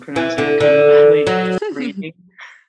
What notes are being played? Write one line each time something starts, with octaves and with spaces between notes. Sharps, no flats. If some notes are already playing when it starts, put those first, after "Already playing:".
E3
D3
D3
F#3